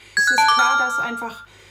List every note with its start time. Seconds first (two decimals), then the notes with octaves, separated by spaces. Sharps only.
0.17 G#6
0.27 F#6
0.38 A5
0.48 D6
0.59 F6